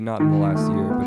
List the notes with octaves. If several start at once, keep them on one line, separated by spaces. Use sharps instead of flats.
D#3
A3
B3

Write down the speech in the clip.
not in the last year, but